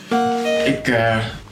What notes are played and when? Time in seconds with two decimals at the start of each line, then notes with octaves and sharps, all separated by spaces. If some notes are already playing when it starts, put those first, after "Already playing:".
0.11 A#3 F#5
0.45 D#5